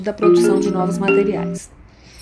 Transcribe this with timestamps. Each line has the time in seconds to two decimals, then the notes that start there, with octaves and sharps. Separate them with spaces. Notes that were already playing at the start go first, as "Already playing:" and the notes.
0.23 F3 F4
0.37 A#3
0.44 G#4
0.52 C#4
0.66 F3
0.80 F3
0.94 A#3
1.08 C#4 G4
1.23 F3
1.37 F3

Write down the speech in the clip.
da produção de novos materiais.